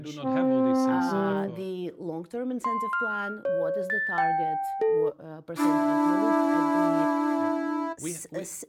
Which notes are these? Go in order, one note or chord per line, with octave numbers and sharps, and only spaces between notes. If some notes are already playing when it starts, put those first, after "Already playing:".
C4
G3
C6
F6
C#5
A6
G5
A4
D4 E4